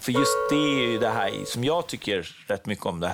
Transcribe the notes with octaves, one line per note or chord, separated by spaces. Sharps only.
A4 B4 C#5 B5 C#6 F6